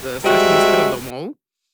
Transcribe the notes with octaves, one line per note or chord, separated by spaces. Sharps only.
G3 G#3 C4 F#4 A4 E5